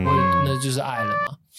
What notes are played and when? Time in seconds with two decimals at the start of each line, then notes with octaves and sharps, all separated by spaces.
0.06 C5
0.17 C#5
0.96 D5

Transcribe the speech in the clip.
会，那就是爱了嘛？